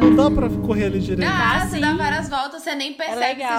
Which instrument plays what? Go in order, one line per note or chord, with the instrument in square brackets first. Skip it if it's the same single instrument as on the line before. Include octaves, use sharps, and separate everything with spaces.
[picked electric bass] B1 G2 G#3 [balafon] D#4